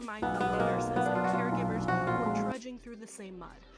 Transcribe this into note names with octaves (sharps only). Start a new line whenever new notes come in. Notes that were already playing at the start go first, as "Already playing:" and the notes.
B1 B3
F#3 B3
G#3
B2 A#3
B1
B1 B3
D4
F#3 F4
F#4
B2 F4
B1
A#1
F3 F#4
A#2 F4
G#3